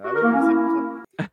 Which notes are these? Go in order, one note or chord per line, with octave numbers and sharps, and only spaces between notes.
F#4
A#4
A#3
C#4
E4